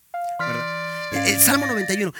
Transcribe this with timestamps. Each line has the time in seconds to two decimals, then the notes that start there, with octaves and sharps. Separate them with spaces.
0.14 F5
0.39 E3 D5 C6 F6 B6
1.12 G#2 C#4 F5 G#6
1.63 A6 A#6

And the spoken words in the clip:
¿verdad? El, Salmo 91.